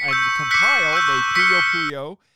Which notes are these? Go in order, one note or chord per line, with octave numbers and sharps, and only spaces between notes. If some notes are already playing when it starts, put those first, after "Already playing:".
Already playing: B6 C#7
C#6 E6 G6
D6 F#6 B6 C#7
C#6 E6 G6
C#6 F6 B6 C#7